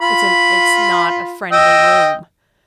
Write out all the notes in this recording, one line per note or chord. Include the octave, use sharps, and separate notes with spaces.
F4 B5
D#5 G5 E6